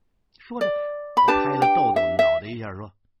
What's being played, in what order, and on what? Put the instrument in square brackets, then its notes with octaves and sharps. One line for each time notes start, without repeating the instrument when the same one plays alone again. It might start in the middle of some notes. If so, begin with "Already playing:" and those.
[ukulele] D5
B5
D4 G4 B4 A5
G5
E5
E5